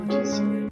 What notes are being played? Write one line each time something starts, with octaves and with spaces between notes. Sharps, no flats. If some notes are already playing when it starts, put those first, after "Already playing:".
Already playing: G#3
C#4 G#4 C#5
G#3